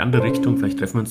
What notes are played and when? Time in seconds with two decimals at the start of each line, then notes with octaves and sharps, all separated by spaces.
0.13 A4
0.20 C5
0.27 C#4